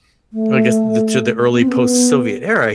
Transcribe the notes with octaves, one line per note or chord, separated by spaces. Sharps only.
A3
B3
C4
B3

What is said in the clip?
I guess the, to the early post-Soviet era.